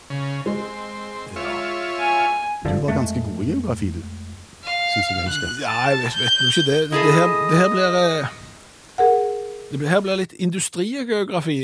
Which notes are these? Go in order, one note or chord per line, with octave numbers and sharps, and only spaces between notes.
C#3
G#3 C4
F4 C#5 E5
G#5
F#1 G2 D3 F3
F2 G#3 A3
F5
F#6
A5
G6
E4 G#4 A4 D#5
G#4 A#4 F#5